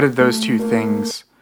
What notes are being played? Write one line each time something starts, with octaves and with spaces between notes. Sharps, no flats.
A3
A#3